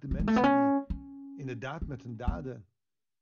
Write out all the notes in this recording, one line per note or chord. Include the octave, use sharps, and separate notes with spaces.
F#3
G#3
A3
B3
C#4
C#4
C#4
B3